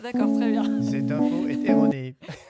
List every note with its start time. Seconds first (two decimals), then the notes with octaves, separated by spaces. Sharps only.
0.14 B3
0.21 A3 C#4
1.19 B3 D4
1.69 A3 C#4